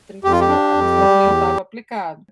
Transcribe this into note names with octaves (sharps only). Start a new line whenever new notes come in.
F2 G4
F4
G4
D4
F2
G3
E2